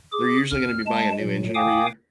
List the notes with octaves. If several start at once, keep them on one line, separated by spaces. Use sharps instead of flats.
G#4 D6
F6
G#3 A5
A#2 F#3
F5 G5 G#5 D6 D#6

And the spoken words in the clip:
they're usually going to be buying a new engine every year.